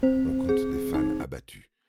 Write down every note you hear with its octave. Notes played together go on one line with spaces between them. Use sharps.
C4 C5
G#4
D#4